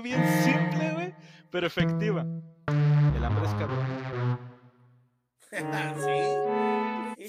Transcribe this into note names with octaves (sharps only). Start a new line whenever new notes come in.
D#3 F3
E3
D3
C2
G#2
G#2
C3
B2
D3 D#3
G#4 C#5 F#5
A3 B3 A4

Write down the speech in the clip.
bien simple, güey, pero efectiva. ¿El hambre es cabrona? ¿Sí? Sí,